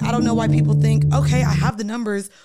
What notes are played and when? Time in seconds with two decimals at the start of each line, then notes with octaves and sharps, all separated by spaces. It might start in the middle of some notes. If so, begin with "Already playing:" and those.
Already playing: C3 D#3 A3
0.19 D#4
0.47 D3
0.75 D#2
1.03 D#2
1.31 F3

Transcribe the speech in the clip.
I don't know why people think, okay, I have the numbers.